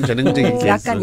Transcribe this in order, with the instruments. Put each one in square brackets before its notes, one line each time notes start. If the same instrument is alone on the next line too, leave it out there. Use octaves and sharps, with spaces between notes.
[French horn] B3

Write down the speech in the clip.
전형적인 케이스. 약간